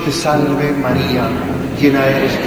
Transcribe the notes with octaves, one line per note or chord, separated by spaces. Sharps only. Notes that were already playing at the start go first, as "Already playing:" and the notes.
Already playing: C#3 F3 A#3 F4 A#4
C#3 F#3 C#4
F2 C#3 F#3
F1 F2 C#3 F3 C4
C2 C3 F#3 C#4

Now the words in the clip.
te salve María, llena eres